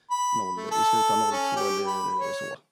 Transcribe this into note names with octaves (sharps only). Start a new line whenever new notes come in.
B5
A3
A4
C#4
G4
B5
C#5